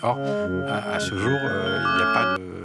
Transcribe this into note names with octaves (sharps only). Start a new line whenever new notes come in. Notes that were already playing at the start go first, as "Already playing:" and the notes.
Already playing: F6
C#3
G#3
F#2
C#3
G#3 F6
G#3
F#2 F#6
F#2
F#6
C#3 G#6
A3
F#6
C#3
C#4 F6
A3 D6
C#4 F6
D6
F#3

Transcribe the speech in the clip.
Or, à, ce jour, euh, il n'y a pas de